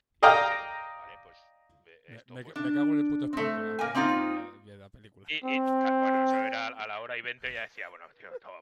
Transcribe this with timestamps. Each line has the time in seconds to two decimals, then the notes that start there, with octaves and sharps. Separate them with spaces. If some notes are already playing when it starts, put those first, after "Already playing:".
0.22 D5 D#5 F5 G5 A#5
2.56 D4
3.33 A3 C4
3.79 A#3 A#4 G#5
3.95 A#3 C4 D#4 F4 D5
5.44 C4